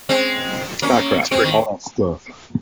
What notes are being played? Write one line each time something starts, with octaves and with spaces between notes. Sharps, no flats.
G#3 C4
A#3 C#4
G#3 C4
D#3